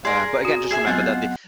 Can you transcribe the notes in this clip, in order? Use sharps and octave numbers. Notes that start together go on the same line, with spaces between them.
G#4 A#4 D5 C6
F#4
G#4 E5 G#5
F#3 B3 C4 F4 F#5